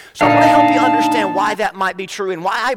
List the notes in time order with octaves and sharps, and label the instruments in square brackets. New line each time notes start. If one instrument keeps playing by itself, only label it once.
[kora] A#2 D3 [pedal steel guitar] D#4 F5 [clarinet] A5